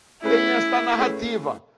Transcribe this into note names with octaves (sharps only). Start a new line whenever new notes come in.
A3 C#4 E4 G#4 B4
A3 C#4 G#4 B4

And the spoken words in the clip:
tem esta narrativa.